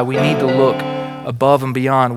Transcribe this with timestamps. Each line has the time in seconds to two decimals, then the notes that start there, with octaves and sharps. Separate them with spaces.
0.14 D3 F#3 A#3 A4 C5 E5
0.48 D3 C4 C5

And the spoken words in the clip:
We need to look above and beyond.